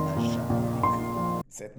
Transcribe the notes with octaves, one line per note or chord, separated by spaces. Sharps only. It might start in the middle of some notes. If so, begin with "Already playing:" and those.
Already playing: F1 D#3 C6
A#2
A#1
A#1 C6
F3